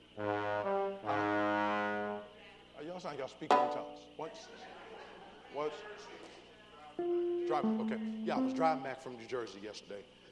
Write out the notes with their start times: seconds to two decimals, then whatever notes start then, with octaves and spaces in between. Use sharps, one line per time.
0.16 G#2
0.62 G3
1.04 G#2
3.51 D3 B3
6.99 F4
7.63 A3
8.37 C4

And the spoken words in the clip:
about? Huh? Y'all sound like y'all speaking in tongues. Once? What? Driving. Okay. Yeah, I was driving back from New Jersey yesterday,